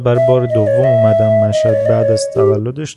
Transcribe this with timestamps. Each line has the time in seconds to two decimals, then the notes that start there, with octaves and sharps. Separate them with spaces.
0.16 E5
0.50 D#5
0.67 C#5
0.84 E5
1.52 D#5
1.69 C#5
1.86 D#5
2.02 C#5
2.36 G4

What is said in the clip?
برای بار دوم اومدم مشهد بعد از تولدش